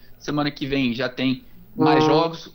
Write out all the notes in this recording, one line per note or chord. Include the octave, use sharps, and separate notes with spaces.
D#3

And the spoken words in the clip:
Semana que vem já tem mais jogos.